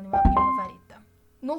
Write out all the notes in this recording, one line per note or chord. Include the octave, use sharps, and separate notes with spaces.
G5
C4
C6